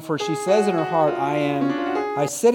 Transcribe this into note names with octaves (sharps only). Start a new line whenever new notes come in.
G#4
F#4
F#4
F#4
F4
C#4
D4
F4
F#4
G#4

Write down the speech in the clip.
for she says in her heart, I am, I sit